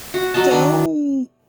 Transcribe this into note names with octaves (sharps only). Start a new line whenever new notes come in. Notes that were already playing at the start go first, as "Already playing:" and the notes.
F#4
F#3 F#4 D#5 A5
D#3 D4